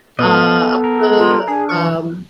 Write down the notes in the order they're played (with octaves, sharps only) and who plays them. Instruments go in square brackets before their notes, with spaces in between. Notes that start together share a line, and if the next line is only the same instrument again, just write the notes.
[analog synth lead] B3 [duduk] A4 [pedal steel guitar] D#5 F5
[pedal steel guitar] A#4
[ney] F4
[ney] D4 [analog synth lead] G#4
[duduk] E3 [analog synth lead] C#6